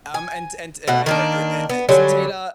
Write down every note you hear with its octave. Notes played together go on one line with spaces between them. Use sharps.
G#5
B2 A3 F#5
D#3 A#3 D4
B3
D3 F#3 G3 C#4